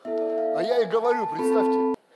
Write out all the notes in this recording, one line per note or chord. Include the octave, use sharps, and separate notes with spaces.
B3 E4 A4 E5
D5
E5
F5
G#5
A5
C4 F4 A4 B5
A5
B5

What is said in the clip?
А я и говорю, представьте,